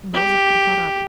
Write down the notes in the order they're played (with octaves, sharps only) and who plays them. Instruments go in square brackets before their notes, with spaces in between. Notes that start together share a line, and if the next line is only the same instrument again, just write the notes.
[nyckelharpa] G4